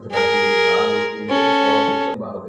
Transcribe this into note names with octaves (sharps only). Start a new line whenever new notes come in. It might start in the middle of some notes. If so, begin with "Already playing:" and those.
G#4 A#4
C#4 A4